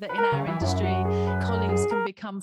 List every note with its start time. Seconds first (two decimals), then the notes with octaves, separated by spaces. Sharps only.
0.09 B4
0.18 A#4
0.32 C#3
0.47 E3 E4
0.61 F#2 E4
0.83 F#4
1.05 G#4
1.27 B4
1.48 A#4
1.69 G#4
1.91 A#4